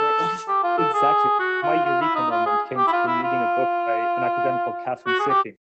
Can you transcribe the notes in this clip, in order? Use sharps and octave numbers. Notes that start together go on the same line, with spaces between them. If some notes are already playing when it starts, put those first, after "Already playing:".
Already playing: A4
G4
F4
A4
G#4
F#4
F4
F4
E4
D#4
F4
G#4
G4
E4
F4
E4
F4
F#4
G#4
G4